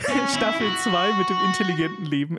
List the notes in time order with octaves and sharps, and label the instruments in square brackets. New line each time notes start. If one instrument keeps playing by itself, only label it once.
[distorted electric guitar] C#4
E4
F#4